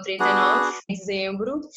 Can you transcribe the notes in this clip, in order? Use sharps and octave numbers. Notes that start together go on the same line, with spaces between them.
B3 D4 F#4 G#4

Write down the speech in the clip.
39 em dezembro,